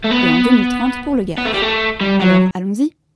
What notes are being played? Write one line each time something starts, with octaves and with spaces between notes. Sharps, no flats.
A3
B3
B3
A3
G3
A3
G3
F#3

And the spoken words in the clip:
et en 2030 pour le gaz. Alors allons-y